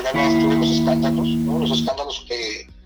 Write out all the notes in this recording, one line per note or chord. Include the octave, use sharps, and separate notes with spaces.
D#2 E4 F5 F#5 B5